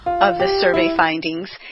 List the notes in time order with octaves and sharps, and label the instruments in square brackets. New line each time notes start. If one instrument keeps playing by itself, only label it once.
[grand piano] F4
G4
E4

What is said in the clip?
of the survey findings,